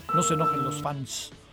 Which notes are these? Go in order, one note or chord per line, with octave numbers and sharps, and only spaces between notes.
A#3 E6
D3 E6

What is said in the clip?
no se enojen los fans.